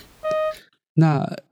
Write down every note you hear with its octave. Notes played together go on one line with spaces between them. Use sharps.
D#5